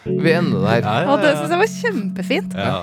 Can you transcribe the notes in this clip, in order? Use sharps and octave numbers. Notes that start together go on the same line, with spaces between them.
C#3 F#3 A3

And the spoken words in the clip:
vi ender der. Og det syns jeg var kjempefint. Ja.